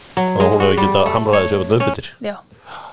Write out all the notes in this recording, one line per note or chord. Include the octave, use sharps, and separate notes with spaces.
F#3
G#3
F#4
G3
A3
C#5
C#4